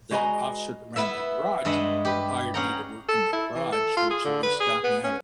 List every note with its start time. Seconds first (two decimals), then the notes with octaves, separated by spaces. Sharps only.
0.11 G#3 F#4 B4 D#5 G#5 A#5
0.96 B3 E4 B4 E5
1.65 G2 G#3 D#5 E5 F#5
2.05 G4 B4
2.54 C#4 G#4 F#5 G5 A#5
3.08 A4
3.33 E4
3.55 E3
3.72 A4
3.97 F4
4.10 G#4
4.25 D3
4.43 B4
4.60 G#4
4.84 B3
5.04 C#4